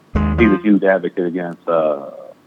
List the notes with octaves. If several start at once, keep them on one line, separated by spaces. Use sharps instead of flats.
D#2 G#3
F3